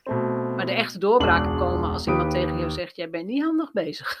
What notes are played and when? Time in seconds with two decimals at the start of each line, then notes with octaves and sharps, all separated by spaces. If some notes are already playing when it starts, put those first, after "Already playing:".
0.06 B2 A3 C4
1.20 E1 C#2 D4 F#4 G#4 F#7
2.07 D#2 D#3 G4 B4 D#6 D7